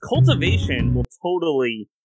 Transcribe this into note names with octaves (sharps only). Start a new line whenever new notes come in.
C3
C#4
F#2
G3
B1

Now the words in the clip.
Cultivation will totally